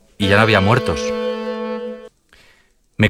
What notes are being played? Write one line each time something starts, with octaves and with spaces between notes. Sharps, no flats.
A3 B4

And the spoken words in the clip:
y ya no había muertos. Me